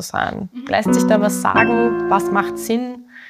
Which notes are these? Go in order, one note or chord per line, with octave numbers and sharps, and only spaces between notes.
F#3 B3
A1 F4 G6 E7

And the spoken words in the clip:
sein? Mhm. Lässt sich da was sagen? Was macht Sinn?